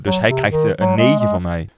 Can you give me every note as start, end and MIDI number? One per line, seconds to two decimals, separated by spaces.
0.05 0.20 54
0.27 0.42 48
0.49 0.67 51
0.79 0.93 54
0.97 1.16 56
1.19 1.34 56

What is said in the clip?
Dus hij krijgt een 9 van mij.